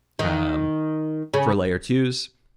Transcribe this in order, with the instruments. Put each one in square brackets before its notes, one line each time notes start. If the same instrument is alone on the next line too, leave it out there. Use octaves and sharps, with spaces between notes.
[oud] D#3
C#3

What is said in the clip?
um, for layer twos,